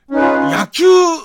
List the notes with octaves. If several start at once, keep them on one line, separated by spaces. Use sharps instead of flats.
C#4 D#4 F4 G#4 B4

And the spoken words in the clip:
野球、